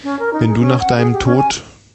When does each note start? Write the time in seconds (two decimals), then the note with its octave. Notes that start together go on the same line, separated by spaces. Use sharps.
0.04 C#4
0.19 A#4
0.33 D#4
0.48 G#4
0.60 C#4
0.80 F#5
0.98 G#4
1.13 G4
1.25 C#4
1.38 G#5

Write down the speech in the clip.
Wenn du nach deinem Tod,